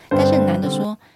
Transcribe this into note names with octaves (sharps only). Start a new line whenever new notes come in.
G2 D3 G3 C4 C5
D3 G3 C4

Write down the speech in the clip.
但是男的说，